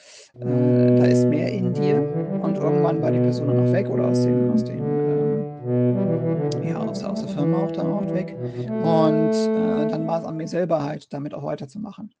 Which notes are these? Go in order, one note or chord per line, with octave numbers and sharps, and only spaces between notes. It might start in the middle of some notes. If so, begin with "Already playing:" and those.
B2
B2
D3
E3
G3
G3
D3
B2
B2
B2
D3
B2
G3
E3
E3
D3
B2
E3
A3
G3
G3
A3
G3
E3
E3
G3
E3
B2
B2
A3